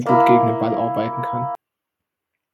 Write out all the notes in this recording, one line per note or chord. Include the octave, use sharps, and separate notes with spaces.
A#3 E4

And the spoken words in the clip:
gut gegen den Ball arbeiten kann.